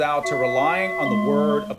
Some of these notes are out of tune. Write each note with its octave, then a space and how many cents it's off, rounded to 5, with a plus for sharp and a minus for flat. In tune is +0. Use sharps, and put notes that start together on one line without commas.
F#4 +0 E5 +30
G#3 +0 C6 +0